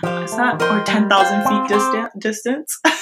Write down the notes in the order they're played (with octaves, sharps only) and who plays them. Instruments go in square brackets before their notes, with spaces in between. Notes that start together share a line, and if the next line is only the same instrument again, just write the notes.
[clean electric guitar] F3 [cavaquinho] G4 C5 F5
[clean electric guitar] A3
D#3
[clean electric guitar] F3 [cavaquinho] A#4 D#5 G5 C6
[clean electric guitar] G3
[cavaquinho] F4 C5 G5
[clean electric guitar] C4
[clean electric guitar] C4 [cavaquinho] C5 G5 D6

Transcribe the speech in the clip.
is that or ten thousand feet distant distance.